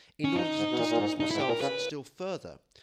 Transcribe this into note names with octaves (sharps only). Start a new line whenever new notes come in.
C#4
G2 D#4
G#2
B2
A#2
A#2
G#2
G2 D#4
G#2 E4
G4
A#2
A#4
C#3 B4